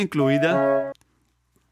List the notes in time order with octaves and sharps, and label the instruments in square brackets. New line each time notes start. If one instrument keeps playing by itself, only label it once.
[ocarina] E5
[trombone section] C#3 C#4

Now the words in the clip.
incluida,